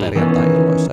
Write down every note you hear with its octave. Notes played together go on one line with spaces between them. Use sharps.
D#3 E3 B3 C#4 D#4